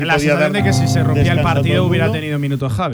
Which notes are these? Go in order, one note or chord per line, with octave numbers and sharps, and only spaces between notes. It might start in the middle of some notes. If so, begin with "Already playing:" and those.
G#2 C3 A#3 F5 G5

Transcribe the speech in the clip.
y La podía sensación dar de que si se rompía el partido el hubiera tenido minutos Javi.